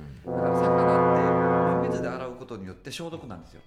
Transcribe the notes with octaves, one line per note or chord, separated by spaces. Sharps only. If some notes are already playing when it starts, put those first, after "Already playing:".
F2 B2